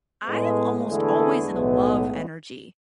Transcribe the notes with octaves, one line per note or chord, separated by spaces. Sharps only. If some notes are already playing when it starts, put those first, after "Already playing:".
A2 G#3 B3
E2 D3 A3 E4 G#4
B1 A2 G#3 B3